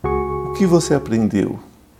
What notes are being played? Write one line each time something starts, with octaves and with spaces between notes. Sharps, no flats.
C#2 F#4 G#4 C#6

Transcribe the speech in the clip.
o que você aprendeu,